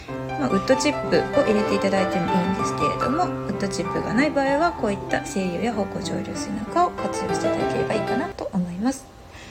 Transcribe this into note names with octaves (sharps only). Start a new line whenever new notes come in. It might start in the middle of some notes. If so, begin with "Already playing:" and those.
C3 C5
G5
C4
D6
C3 A5
E5
G3
G4
A2 D5
C5
A4
D4 C5
A2 D5
G5
G3 A5
A5
C3 D6
D6
C4
E6
C3
G3
E2 D6
E3
E2 A5
C3
D4 G5
G3
G2
E3
D4
G3
A2 C5
A4
E3 G4
E4
C3 G4
G4
G3 E4
G4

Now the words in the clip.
まあ、ウッドチップを入れていただいてもいいんですけれどもウッドチップがない場合はこういった精油や芳香蒸留水なんかを活用していただければいいかなと思います。